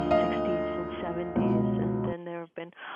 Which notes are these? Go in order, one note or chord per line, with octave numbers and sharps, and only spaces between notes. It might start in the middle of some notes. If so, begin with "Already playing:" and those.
Already playing: D2 D3 F3 D#5 F5
D#5 F5
C#2 B2 F#3